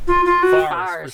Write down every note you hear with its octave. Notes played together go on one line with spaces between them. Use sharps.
F4
F4
F#4